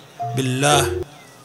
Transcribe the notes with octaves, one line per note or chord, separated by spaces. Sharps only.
B2 F5
F2 F4 F#4 A#4 A6